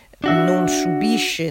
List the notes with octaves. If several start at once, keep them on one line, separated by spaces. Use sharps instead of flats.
D4 F#4 E5